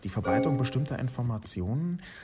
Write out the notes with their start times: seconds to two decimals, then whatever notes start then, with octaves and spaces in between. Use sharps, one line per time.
0.24 C#4 G#4 C5 D#5 G5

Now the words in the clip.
die Verbreitung bestimmter Informationen